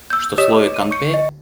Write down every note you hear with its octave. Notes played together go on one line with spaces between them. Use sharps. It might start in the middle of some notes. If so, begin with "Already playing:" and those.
E6 G6
G4 C#5 D#5 D#6 B6 E7
D6
D#7
C#6 G6 C#7
D#5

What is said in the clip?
что в слове «канпе»